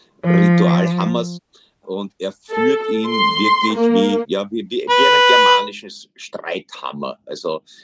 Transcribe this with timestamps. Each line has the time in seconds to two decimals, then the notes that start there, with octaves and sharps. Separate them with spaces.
0.24 F3
2.52 A4
3.06 C6
3.73 A#3
4.89 B4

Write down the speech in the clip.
Ritual Hammers und er führt ihn wirklich wie, ja, wie, wie, wie einen germanischen Streithammer, also